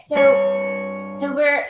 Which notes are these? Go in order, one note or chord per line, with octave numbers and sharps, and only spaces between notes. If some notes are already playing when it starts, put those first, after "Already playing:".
G2 C#5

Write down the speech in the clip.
So so we're